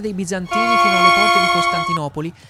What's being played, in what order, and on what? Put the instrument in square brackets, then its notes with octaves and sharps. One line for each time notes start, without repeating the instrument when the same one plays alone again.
[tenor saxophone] F4 [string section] C#6